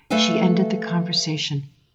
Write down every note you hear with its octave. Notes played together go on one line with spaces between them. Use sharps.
A3 A4 B4 E5 F5 G#5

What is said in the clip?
she ended the conversation.